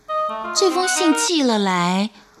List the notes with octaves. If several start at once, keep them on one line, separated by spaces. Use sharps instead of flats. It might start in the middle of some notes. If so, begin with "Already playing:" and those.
D#5
A3
F4
D#5
C4
F#5
D#4
A#4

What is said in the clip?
这封信寄了来，